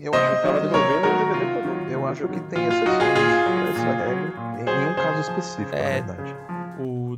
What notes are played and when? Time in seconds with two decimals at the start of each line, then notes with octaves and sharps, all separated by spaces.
0.13 C3 C5 D#5
0.44 D#3 F#3
0.74 C3 A#4 C#5
1.03 D#3 F#3 F#4 A#4
1.34 C3 F4
1.65 D#3 F#3
1.95 C3
2.24 D#3 F#3
2.55 A#2 F4
2.70 F4
2.85 F#3 D#4 F#4
3.00 F4 G#4
3.15 A#2 F4 G#4
3.46 F#3
3.76 A#2
4.06 F#3
4.37 A#2
4.67 F#3 G#4 C5
4.97 C#3 G#4 C5
5.28 F3
5.58 C#3
5.89 F3
6.18 C#3
6.49 F3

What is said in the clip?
eu acho Ele que. tava tem- devolvendo um DVD pornô. Eu acho já que tem exceções pra essa Sim. regra. Em em um caso específico, É. verdade. O